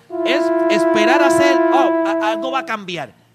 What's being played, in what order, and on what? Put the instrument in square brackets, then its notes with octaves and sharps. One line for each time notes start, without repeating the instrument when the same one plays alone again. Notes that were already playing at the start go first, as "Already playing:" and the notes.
[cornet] E4 [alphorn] F4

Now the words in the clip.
Es esperar hacer, oh, a- algo va a cambiar.